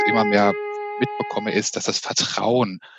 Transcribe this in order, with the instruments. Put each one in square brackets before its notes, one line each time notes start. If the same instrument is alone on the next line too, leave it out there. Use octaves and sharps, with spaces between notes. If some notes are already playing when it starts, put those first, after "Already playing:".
Already playing: [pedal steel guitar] G#4